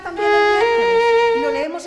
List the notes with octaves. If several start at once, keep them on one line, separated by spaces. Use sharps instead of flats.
G#4
A#4